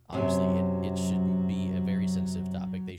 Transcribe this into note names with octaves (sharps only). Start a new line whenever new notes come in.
F#2 C3 F#3